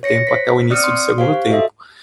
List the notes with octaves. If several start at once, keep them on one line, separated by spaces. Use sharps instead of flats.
C#5 A#6 C#7
C5 B6
C4 D5 D#6 F6 C#7
C6
G4 C5 F5
F#4 A4 D#5 E5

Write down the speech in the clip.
tempo até o início do segundo tempo.